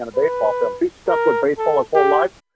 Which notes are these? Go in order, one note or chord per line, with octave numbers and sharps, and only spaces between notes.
B4
A#4
A4
G4